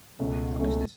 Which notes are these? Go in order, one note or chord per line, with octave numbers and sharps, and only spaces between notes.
C#2 B2 A3 C#4
C#2 B2 A3 C#4